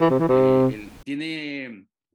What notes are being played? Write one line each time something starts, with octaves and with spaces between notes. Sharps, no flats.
E3
C3
E3
C3